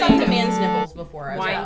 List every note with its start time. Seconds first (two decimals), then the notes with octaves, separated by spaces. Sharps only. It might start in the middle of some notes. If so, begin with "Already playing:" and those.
0.09 D3 A3 C#4
0.18 C#3
0.26 D3 F#3 A3